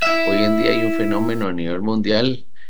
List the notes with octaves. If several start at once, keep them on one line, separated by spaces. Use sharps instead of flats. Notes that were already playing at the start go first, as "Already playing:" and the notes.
E4 E5